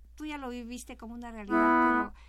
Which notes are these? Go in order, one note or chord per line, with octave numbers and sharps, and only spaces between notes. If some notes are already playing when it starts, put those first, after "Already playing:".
B3 E4